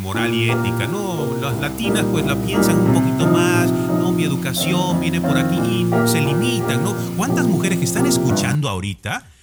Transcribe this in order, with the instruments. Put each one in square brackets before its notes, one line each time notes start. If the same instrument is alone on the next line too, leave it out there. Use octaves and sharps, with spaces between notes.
[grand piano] A#2
A#3 G4 A#4
A#2
A#3 G4 A#4
C2
A#2 G3 A#3 D#4
C2
A#2 G3 A#3 D#4
C3
F3 D#4
C3
F3 D#4
F2
D#3 C4 F4
F2
D#3 C4 F4
A#2
A#3 G4
A#2
A#3 G4
F2
C3 F3 A#3 G4
F2
C3 F3 A#3 G4
G2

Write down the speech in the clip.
moral y ética, ¿no? Las latinas pues la piensan un poquito más, no, mi educación viene por aquí y se limitan, ¿no? ¿Cuántas mujeres que están escuchando ahorita?